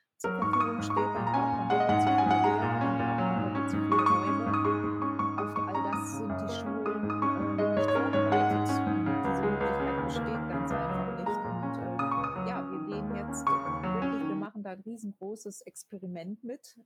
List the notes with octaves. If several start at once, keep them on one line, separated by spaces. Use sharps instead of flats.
F#3 A#4
G#2 C#6
C#6
A#3 D#6
G#2
C#6
G#3 A#5
A#2
A#5
C#4 G#5
A#2
G#3 F#5
D#5
G#2 F#5
C#4 F#5
G#5
G#2 F#5
G#3 A#5
A#2
C#4
A#2
F#3
G#2
C#4
G#2
G#3 C#6
D#6
G#2 C#6
C#4
G#2
D#6
G#3 C#6
G#2
C#4 C#6
G#2 C#6
G#3 D#6
G#2 C#6
C#4 A#5
G#2 D#6
C#3
F#2
A#3
C#4
G#3 D#6
G#2
D#6
C#4 C#6
G#2
G#3 D#5
G#2 C#5
C#5
C#4 A#4
G#2 C#5
G#3 F#5
G#2
C#4
G#2
C#3
C#2
G#3
C#2
C#3
D#2
A#3
D#2
C#3
C#2
F#3
A#3
G#3 A#5
A#2
C#4
A#2
C#3 D#6
C#6
C#2
D#6
F#3
C#4
D#3
D#2
A#3
C#4
C#3 C#6
D#2
F#3
C#4
D#3